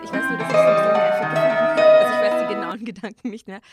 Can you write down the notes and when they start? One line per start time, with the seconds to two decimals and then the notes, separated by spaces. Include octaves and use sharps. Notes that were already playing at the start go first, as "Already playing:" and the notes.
Already playing: E4
0.13 C4
0.40 E3
0.50 C5
0.54 D#5
0.67 G3
0.94 A3 F#5
1.22 D#3
1.36 E5
1.50 D#3
1.77 B3 D#5
2.04 B3
2.31 E4